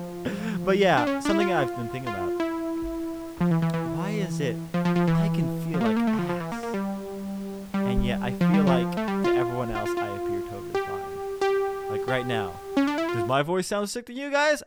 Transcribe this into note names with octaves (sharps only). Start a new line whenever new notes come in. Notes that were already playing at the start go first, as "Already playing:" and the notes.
Already playing: F3
D4
C#4
D4
E4
F4
F4
E4
F3
E3
E3
E3
F3
F3
F3
E3
F3
A#3
A3
A#3
A3
F3
F3
E3
A#3
A#3
G3
G3
F3
G3
F3
A3
G3
F4
F4
F4
F4
G4
G4
G4
C#4
D4
E4
F4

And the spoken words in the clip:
but yeah, something I've been thinking about. Why is it I can feel like ass? And yet I feel like to everyone else I appear totally fine. Like right now. Does my voice sound sick to you guys?